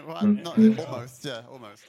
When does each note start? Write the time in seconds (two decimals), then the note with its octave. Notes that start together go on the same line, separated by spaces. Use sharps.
0.22 G#3
0.57 A3